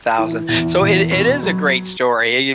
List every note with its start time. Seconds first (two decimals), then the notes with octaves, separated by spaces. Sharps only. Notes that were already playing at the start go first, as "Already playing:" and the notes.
0.18 E3
0.49 E2
0.81 E2
1.11 B2
1.43 F#3